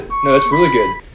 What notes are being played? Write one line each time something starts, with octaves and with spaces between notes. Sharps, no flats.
C#6
B5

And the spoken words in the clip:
know- No, that's really good.